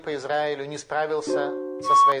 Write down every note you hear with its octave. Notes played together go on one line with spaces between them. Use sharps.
D4 F#4 C5
C#6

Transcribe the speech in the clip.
по Израилю, не справился со своей